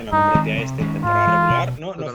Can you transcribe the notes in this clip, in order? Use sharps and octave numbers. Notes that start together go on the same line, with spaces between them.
G2 D#4
D#3 G#3 C4
C3
D#3 G#3 C#4
G#2 F4
E3 G#3
B2